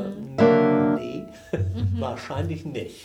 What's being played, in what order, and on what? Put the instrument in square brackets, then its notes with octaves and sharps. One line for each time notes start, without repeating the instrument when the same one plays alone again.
[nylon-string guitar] D3 F#3 A#3 D4 E5